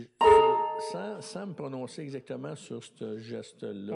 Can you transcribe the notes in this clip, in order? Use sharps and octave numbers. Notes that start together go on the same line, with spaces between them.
G#4 A4 D#5 A#5